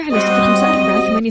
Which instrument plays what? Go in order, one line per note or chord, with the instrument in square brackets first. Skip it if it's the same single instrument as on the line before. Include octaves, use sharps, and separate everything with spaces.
[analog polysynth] G3 C4 F#4 [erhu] D#5